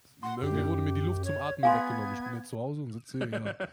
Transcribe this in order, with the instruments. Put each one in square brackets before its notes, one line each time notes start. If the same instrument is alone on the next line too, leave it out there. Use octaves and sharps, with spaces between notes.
[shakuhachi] F#5 [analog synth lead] C6
[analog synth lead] F#2 [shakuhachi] G4
[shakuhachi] C#5
[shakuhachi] B3 [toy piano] F5 G#5 C6 [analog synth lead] G#6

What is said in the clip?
Irgendwie Ja. wurde mir die Luft zum Atmen weggenommen. Ich bin jetzt zu Hause und sitze hier, ja,